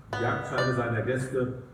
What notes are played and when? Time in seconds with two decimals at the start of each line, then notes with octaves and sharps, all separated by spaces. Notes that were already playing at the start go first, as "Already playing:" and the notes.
0.13 B3
0.58 D5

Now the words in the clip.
die Jagdscheine seiner Gäste